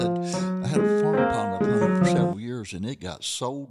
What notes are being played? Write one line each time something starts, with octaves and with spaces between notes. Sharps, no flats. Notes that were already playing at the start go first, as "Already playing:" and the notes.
Already playing: F3
F#3
G#3
C4
A#3
G#3
F#3
F3
F3